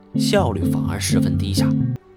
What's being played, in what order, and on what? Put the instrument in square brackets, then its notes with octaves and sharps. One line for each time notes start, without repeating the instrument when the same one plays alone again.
[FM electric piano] D3 A3 C4
F#2
D3 A3 C4
F#2
D3 A3 C4
F#2
D3 A3 C4
B2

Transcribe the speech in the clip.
效率反而十分低下。